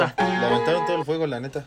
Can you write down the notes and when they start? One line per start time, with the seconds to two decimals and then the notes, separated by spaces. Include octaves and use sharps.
0.18 F#3 F4 G#4 G5
0.48 A#3 G#4 B5